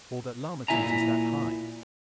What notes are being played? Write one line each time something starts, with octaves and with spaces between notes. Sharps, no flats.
A#2 A3 E4 E5 G#5 A#5